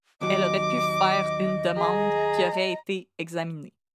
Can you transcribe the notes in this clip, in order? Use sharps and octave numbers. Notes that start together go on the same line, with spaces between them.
D#2 F#3 D#5 D6
G#4 A#5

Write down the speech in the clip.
elle aurait pu faire une demande qui aurait été examinée.